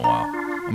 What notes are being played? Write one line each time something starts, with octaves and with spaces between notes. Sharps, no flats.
D4 A#5
F4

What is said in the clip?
a while, I'm